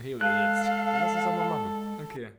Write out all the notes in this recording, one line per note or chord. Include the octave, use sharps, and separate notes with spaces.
G#3 A4 F5 F#6